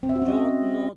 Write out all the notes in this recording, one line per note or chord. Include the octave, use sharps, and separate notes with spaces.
C4
E5
F#4
C#4
D#5